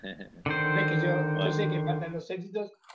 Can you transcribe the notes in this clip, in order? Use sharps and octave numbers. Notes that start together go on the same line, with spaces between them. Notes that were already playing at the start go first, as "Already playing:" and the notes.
D3 D#3 C5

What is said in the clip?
No es que yo, yo sé que faltan los éxitos,